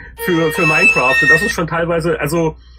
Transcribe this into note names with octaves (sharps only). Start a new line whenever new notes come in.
A#4
E6
A#6